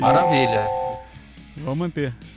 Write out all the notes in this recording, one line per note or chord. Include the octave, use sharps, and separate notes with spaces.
C5 F#5 G5 A5